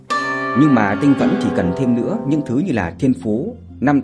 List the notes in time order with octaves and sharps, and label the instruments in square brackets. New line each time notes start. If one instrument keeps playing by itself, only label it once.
[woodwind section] C3 [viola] C#4 [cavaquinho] D5
[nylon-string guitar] B3 G4 G#4